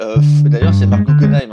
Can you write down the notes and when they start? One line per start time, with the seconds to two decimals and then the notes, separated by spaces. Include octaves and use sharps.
0.16 D3
0.62 G2 F3
0.92 G#3
1.08 D3
1.23 G#3